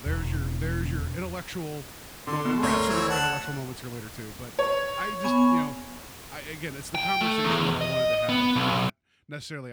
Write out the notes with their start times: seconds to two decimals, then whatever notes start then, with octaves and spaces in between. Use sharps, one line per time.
0.06 E1
2.27 D3 C6
2.45 B2
2.63 D2 A3 A#4 C#5 C6
2.89 E3 C4 C#5
3.09 F#5 A5
4.59 C#5
5.24 B3 G#5 C#6
6.95 G5
7.21 A3
7.44 E2
7.81 D#5
8.29 B3
8.56 B1